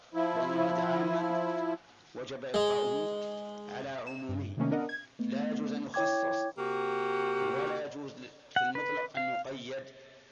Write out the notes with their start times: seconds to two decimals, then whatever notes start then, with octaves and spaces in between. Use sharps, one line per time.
0.14 F3 E4
2.54 G#3
4.07 E7
4.29 G2
4.57 C3 D#3 A3 A#3 C#4 D#4
4.71 B3 D4 A#4 D#5 F#5
4.89 G#6
5.19 A3 B3
5.94 E4 C#5 G5 D6 G#6
6.58 C3 A#3 F#4 G4
8.56 F#5
8.75 B4
9.17 F5